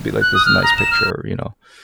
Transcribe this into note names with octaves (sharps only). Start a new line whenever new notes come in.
F#6
D#6
F6
A#5
E7
F6